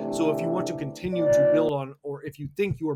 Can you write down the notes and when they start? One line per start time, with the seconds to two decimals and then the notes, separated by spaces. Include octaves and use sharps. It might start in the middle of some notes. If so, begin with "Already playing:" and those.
Already playing: C3 E3 A3 D4
1.13 A#2 F3 A#3 D#4 D5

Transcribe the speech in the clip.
So if you want to continue to build on, or if you think you are